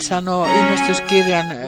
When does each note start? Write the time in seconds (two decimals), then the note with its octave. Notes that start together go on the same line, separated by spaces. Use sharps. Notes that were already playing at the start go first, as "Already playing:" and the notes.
0.44 F#3 C#4 A#5
0.76 G#5
1.07 G#5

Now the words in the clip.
sanoo ilmestyskirjan